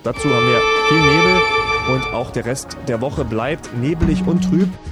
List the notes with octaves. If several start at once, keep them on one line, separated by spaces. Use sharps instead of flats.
A4 D6
F#3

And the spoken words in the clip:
Dazu haben wir viel Nebel und auch der Rest der Woche bleibt nebelig und trüb.